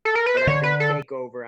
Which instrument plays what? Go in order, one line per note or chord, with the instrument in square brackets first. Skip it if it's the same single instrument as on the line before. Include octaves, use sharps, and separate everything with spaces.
[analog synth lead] A4
A#4
B4
C5
[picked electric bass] D3 [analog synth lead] C#5
[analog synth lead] B4
A4